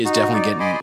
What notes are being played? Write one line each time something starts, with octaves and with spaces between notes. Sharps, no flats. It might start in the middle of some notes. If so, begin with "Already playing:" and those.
D#4 F#4
D#4 D5
D#5 G#5 B5 C6 D6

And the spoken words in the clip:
is definitely getting a